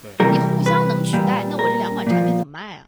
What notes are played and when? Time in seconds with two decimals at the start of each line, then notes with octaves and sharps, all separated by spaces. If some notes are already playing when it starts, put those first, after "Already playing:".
0.20 C3 E3 G3 A#4
0.66 B4
1.13 A#2 G3
1.59 A#4
2.07 A#2 F3